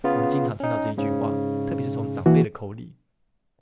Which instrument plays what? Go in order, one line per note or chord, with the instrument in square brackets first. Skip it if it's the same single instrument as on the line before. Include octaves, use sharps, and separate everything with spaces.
[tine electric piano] C#3 B3 F4
C#4 D#4
G#2 C#3
[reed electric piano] E3 A#3 F#4